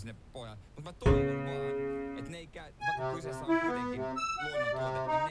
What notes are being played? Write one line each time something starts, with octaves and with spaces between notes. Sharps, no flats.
C#3 B3
G#5
C3
C3
E4
B3
C3
E6
F#5
D5
C3
D#4